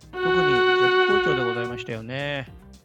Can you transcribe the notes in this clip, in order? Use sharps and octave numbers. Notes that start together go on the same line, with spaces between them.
F#4 F#5